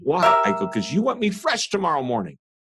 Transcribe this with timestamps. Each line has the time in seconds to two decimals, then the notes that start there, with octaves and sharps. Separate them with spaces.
0.22 G4 A#4 E5